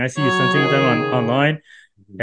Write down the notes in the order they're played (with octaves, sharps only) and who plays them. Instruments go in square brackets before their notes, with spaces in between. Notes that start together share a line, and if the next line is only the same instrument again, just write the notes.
[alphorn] F#3 [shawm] C#5
[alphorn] D#3 [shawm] G#4
[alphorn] C#3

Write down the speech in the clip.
I see you stunting with them on online, mm-hmm.